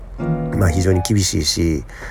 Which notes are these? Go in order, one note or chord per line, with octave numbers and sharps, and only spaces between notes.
D#3 E3 A#3 C#4 F4
D5 F#5 G#5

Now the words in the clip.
まあ非常に厳しいし